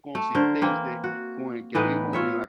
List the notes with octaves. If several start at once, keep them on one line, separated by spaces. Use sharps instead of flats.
A3
D3 A#4 C5
E3 A#3 C4
F#4
A2 E3 B3 D#4
F4 C#5 E5